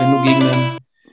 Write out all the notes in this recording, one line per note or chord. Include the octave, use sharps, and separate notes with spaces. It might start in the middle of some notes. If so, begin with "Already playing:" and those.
Already playing: F4
E4
D4
E4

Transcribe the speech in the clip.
wenn du gegen einen